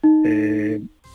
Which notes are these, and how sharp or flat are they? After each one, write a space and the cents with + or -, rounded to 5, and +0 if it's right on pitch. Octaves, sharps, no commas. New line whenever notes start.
D#4 -5